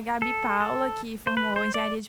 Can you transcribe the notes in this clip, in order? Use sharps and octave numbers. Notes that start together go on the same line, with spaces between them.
A4
A4
C5
B4
C5
D5